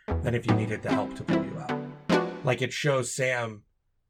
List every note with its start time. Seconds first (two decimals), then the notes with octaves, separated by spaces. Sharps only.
0.08 E2 B2 G#3
0.49 A2 F#3 B3 D#4 G4
0.88 D#3 G3 C4 E4
1.28 E3 G3 C4 E4
1.69 D3 F#3 B3
2.09 F3 G#3 B3 D4 F#4